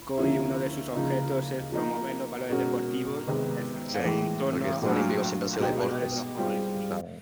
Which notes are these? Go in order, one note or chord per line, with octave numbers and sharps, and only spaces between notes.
D3 F3 A#3 C#4 E4
C#3 F3 A#3 D#4
F3 A#3 D#4
B2 G#3 C#4 F#4 A#4
C3 D#3 G#3 B3
A2 E3 G#3
A#2 F#3 A3 D4
B2 G#3 B3 D#4 G4
G3 C4 F4 G#4